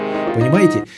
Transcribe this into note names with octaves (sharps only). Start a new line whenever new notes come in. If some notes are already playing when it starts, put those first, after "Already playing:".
Already playing: C3 D#3 G#3
D#4
F4
D#4 D#5
G#2 D#4 D#5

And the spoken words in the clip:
Понимаете?